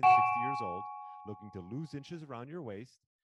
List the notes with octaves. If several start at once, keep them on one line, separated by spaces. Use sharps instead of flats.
F#5 G#5 C#6 D7 E7